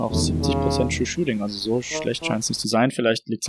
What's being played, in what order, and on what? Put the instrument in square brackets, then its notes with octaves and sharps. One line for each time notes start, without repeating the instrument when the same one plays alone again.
[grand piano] E1 E2 D#3 [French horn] A2
[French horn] C#3
D#3
E3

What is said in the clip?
auch 70% True Shooting, also so schlecht scheint es nicht zu sein, vielleicht liegt es